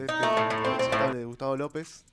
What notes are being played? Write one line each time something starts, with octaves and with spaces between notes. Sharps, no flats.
D#4
A3
A2
A2
C4
C4
A2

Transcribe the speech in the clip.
este impresentable de Gustavo López.